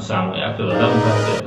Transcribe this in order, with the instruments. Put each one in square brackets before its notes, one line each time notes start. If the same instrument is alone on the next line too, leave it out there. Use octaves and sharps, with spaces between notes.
[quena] D#4 [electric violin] G#4 [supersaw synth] A#4 B4 D#5 [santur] D5 F5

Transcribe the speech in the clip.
számolják fel a demokráciát,